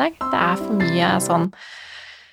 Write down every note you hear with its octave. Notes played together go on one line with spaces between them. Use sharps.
C4 C6 E6
G3
E4
C3 A6 C7
C4
G3